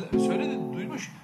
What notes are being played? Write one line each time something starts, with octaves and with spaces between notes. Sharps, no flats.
A3 C4 F#4